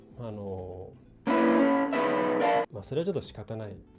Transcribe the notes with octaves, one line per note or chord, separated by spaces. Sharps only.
A#3 C#4 D4 E4 B4 E5
C#4 A4
B1 B3 D#4 G#4 B4 E5
A#4 D5 F5 A5